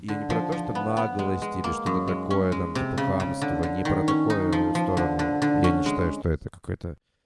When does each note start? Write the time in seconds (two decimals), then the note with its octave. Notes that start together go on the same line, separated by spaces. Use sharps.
0.08 D3
0.30 F3
0.52 F3
0.75 B3
0.97 B3
1.19 G#3
1.42 G#3
1.64 A#3
1.86 F#2
2.08 G#3
2.31 C#4
2.52 G#3
2.75 C3
2.98 C#3
3.20 C#3
3.42 D3
3.63 D3
3.85 D#3
4.08 C#4
4.30 D#4
4.52 F3
4.75 F3
4.97 D3
5.19 D3
5.42 D3
5.64 C#4
5.86 G#3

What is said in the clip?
Я не про то, что наглость или что-то такое, там, типа хамство, не про такую сторону. Я не считаю, что это какая-то